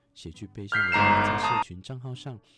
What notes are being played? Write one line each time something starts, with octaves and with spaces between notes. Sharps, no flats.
F6 G6 B6 C7
G1 G#2 A#5 C7 E7
A5 A#5 D#6